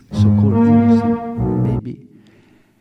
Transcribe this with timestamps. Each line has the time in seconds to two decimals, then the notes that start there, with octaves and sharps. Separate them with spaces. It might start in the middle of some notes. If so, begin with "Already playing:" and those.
0.11 G#2
0.53 A#3
1.38 B1